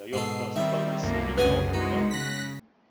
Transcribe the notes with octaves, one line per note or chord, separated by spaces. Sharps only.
G#2 B2 A4 C7
D#3 G3 C4 E5
C2 F#2 A3 A#3
D2 C#3 G#4 B4 F#5 G#5
G#3 B3 D#4 F#4
C#3 F#6 A#6 B6